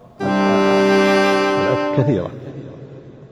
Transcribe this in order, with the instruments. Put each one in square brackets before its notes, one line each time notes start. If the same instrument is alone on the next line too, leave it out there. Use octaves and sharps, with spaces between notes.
[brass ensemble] C2 C3 G3 [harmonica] C4 [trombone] D4 [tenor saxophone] G4